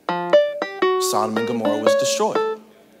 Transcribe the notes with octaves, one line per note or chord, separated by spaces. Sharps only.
F3
D5
G4
F#4
A#4
D4
C#5
A4